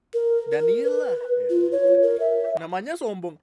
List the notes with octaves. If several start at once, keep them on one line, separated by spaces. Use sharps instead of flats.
A#4
A#4
B4
F4
C#5
A#4
E5